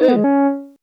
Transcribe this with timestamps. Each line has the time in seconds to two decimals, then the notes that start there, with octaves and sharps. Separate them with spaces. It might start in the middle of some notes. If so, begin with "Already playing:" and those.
0.01 D#4
0.08 B3
0.16 G#3
0.24 C#4